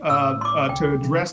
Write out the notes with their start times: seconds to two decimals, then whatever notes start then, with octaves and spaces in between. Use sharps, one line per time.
0.10 A2 E6
0.41 C6 D6
0.69 C#2 G5
1.01 C#3 E3 F3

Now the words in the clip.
uh, uh to address